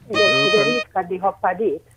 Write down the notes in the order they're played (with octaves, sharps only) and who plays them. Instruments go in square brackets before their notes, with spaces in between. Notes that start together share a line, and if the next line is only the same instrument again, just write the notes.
[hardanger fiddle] D#5